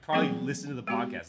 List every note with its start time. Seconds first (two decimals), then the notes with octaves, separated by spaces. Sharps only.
0.13 E3 F#3 G3 A#3 C4 G#4
0.87 G#3 B3 F#4 G4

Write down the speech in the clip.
probably listen to the podcast